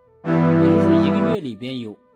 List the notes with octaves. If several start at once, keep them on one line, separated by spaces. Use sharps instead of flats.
G2 E3 G3 B3 E4